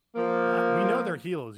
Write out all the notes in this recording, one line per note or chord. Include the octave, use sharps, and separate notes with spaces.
F3 A#3